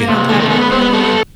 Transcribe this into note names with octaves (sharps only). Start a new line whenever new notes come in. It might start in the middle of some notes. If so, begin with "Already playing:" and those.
Already playing: A#3
C3
D#3 A4
A#4
B3 A4
B4
B3 C5
B4
B3 A4
A4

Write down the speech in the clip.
barang-barange